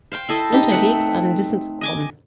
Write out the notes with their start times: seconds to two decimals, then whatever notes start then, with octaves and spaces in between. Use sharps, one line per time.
0.12 C5 F5 G5 C6
0.29 E4 A4 D#5
0.52 D#4 G4
0.72 A3 C4 B4 F#5
1.81 D#5 G#5 D6